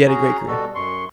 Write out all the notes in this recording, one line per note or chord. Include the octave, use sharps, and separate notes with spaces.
C#4 F#4 G#4 A#5
B2 G3 F#4 A4
F#2 C6 C#6